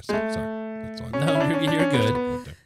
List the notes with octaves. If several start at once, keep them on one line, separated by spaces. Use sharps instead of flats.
G#3
A3
C#4
C#4
E4
D4
C#4
D4
C#4
B3
B3